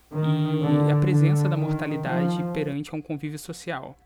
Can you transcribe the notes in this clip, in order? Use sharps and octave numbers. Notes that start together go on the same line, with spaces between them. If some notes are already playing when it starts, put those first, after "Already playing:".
D#3
D3
D3
D#3
F3